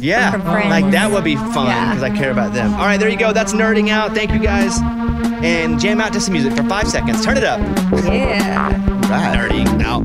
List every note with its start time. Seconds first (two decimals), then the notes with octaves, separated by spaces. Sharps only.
0.17 G3
1.04 A3
1.47 A#3
1.91 G#3
2.77 G3
3.64 G#3
4.07 A3
4.51 A#3
7.11 A3
7.54 G#3
7.67 G3
7.78 F#3
7.90 G3